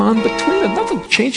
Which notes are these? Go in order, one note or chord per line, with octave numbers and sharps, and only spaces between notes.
C#4 E4 A#4